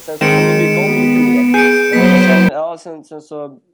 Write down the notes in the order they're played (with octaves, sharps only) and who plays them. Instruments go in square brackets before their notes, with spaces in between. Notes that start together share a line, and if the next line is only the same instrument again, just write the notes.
[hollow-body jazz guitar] D#3 G#3 C4 [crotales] C#7 D7 E7
[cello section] B3
[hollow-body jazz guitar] G#4 [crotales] G6 C#7 D7
[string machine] F#3 C5 [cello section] B3 [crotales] B6